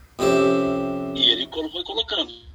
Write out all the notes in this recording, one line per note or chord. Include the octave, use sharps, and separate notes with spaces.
F2 C3 C#4 G4 E5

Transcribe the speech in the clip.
E ele foi colocando.